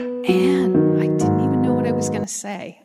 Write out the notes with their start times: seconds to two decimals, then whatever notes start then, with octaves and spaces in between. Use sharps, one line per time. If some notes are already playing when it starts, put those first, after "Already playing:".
Already playing: B3
0.28 F#3
0.74 D#3
1.21 G#2
1.67 B3